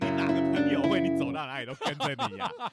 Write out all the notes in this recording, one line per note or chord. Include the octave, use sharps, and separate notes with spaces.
F#2 C#3 F#3 C#4 E4
E4
D4
E4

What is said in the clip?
你哪个朋友会你走到哪里都跟着你呀、